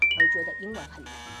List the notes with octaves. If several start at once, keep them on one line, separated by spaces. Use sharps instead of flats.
D7
F#7
A#6